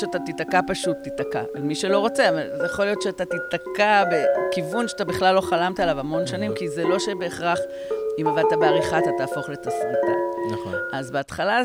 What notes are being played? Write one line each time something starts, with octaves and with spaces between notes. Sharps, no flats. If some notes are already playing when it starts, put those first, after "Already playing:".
Already playing: F4 F5
C#4
C#4
C#5
A4
C#4
C#4 C#5
C#5
C5
F#4
C5
F#4
C5 F5
D#5
C#5
F#4 D#5
C5
F#4
F4
C#4
C#5
A4
F4 F#4 F#5
C#4
C#5
A4
A4 A5
A4 A5
F4 F#4 F#5
C#5
D#5
F4 F5
C5
A4 F5
D#5
C#5
F4 D#5
F4
C5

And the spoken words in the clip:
שאתה תיתקע פשוט, תיתקע. מי שלא רוצה, אבל זה יכול להיות שאתה תיתקע בכיוון שאתה בכלל לא חלמת עליו המון שנים, כי זה לא שבהכרח, אם עבדת בעריכה, אתה תהפוך לתסריטאי. נכון. אז בהתחלה